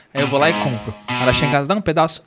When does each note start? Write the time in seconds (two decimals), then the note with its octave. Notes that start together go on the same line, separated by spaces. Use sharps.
0.18 B2
0.41 G#2
1.09 B2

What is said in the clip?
Aí eu vou lá e compro. Ela chega em casa, dá um pedaço?